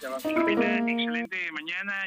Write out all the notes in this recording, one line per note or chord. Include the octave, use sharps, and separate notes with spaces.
D#4
E4
G#3
A#3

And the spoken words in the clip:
Lupita, excelente mañana.